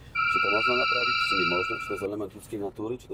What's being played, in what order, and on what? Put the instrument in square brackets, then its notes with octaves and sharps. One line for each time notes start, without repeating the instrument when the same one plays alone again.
[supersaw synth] E6 F6 D7